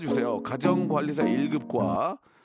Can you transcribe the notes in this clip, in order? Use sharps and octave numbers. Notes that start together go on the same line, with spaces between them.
A#3 C#4 G#4 B4
C#3 F3 G#3 C#4 F4
F#3 A#3 D#4
A#2 G#3 C#4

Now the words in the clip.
주세요. 가정관리사 1급과